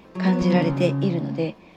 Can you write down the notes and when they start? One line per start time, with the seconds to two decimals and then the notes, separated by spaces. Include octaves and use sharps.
0.15 F#3
0.27 B3
0.39 F#3
0.50 D3
0.62 C#3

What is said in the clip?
感じられているので